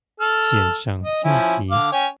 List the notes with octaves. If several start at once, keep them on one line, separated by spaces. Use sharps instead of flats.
A4 F6
D#5
F3 C#4 E4
D3 F5 D6
C#4 C#5 G5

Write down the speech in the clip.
献上自己，